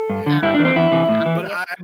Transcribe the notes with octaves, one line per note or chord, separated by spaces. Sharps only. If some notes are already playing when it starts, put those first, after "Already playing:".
Already playing: A4
G2
D3
G2 E4
D4
E3
C4
E2 E4
C3 E3
A2
E3